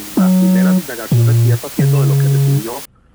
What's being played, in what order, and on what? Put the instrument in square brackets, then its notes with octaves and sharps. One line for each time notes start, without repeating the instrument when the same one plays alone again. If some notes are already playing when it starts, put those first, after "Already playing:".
[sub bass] F#3
A#2
C#3